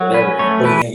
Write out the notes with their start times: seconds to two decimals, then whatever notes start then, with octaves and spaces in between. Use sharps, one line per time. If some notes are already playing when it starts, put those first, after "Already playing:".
Already playing: F#3
0.14 C#4 B4
0.39 A3 C#5
0.64 E3 B4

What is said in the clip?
whatever. And, but and